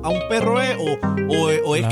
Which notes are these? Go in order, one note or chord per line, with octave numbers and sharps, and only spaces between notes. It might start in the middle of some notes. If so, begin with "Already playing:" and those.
Already playing: C2 A#2 G#3
D#5
C#5
D#5
C#5
A#2 G3 C#4 C5
C#5
C5
A#4
G#4
G2 D#3 G3 C4
G4
G#4
A#4